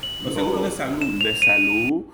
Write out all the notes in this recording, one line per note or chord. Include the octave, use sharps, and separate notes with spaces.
F#7
E7
F7
D#7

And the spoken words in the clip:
Los seguros de salud. De salud.